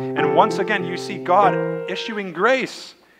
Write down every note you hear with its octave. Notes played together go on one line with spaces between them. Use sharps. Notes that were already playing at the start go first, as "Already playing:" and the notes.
Already playing: C3
F3 G4 A4
F3
C3
C3
E3 A#4 C5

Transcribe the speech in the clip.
And once again, you see God issuing grace.